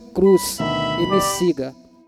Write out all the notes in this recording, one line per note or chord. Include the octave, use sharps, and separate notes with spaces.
B5
D2 B2 D#3 E5 B5
G4 D5